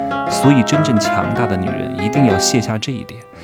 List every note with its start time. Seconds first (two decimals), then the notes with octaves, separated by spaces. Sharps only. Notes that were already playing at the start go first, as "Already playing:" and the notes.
Already playing: C#3 G#3
0.11 C#4
0.26 F3 G#3
0.43 D#4
0.73 G#2 E4
0.96 E4
1.04 F4
1.21 F3 G#3
1.35 F#4
1.67 C3 G4
1.98 G#4
2.14 F3 G#3
2.30 G4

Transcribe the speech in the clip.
所以，真正强大的女人一定要卸下这一点。